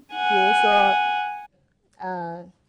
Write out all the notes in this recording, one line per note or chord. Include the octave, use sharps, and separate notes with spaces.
F#5 G#5